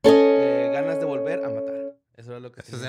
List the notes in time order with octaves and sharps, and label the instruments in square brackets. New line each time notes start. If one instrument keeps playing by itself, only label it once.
[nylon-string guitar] C#4 A4 C#5 D#5